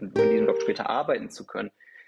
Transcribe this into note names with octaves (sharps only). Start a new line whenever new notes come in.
G4 A#4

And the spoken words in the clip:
in diesem Job später arbeiten zu können?